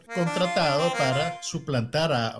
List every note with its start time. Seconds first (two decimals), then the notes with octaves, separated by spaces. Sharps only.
0.09 A#3
0.26 D4
0.43 F4
0.59 D4
0.77 C4
0.94 A#3
1.11 F4